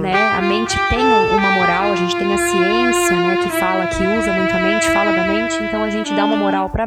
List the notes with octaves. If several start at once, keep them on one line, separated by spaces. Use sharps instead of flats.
G4
F4
G4
A4
G4
F4
E4
D4